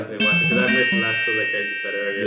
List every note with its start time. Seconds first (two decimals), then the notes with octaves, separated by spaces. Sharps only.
0.20 A3 G6 C#7 E7 G7
0.32 F3
0.44 E3
0.51 A3
0.56 G3
0.68 A3 G6 A#6 D7 F7
0.92 G3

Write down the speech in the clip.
definitely watch it because I missed the last two, like I just said earlier.